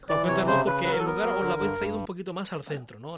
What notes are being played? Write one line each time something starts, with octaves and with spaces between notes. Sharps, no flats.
E3 D5
C3 C#5
C#3 C5
C#3 B4
F#3 B4
A#4
A4
B3 A#4
F#3
D3
G2
G2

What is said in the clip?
Pues cuéntanos, porque el lugar os la habéis traído un poquito más al centro, ¿no?